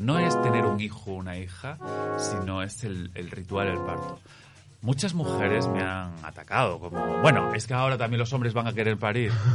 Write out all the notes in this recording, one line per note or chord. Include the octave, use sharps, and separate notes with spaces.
B2 G#3 B3 F4
G#2 D#3 G#3 C#4 F#4
C#3 F3 B3 F4
F#2 C#3 F#3
F3 A#3 F4 G#4